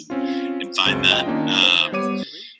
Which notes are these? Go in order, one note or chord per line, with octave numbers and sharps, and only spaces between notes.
C4 C#4 F4
C#2 F#2 C4 G#4
F4 D#5 G5
D#3 A#3 C#4 D4
C5
G3 B3 C#5 D6 D#7